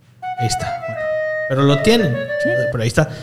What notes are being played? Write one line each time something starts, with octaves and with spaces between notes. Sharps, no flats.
F#5
F#5
F#5
E5
F5
E5
D#5
E5
D#5
D5
C#5
D5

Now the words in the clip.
Ahí está, bueno. Pero lo tienen. Pero ahí está.